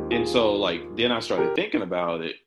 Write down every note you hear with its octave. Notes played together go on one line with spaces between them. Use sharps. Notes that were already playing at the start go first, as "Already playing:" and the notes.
Already playing: D#2 D#3 G#3 C4 F4 G4
F4 G#4
G4 A#4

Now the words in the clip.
And so, like, then I started thinking about it.